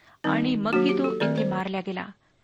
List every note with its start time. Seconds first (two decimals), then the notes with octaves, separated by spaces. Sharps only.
0.24 D#3 G3 C4 D#4
0.73 F#3 A#3 D4 F#4
0.89 G4
1.04 A4
1.20 D#3 A3 C4 D5
1.38 C5